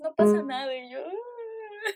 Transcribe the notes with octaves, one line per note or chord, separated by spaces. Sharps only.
G#3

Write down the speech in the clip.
No pasa nada. Y yo,